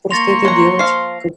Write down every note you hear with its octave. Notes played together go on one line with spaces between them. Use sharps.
A#3 C6 C#6 A6 A#6 F7
F#3 A#5 C6
F3 F5 C7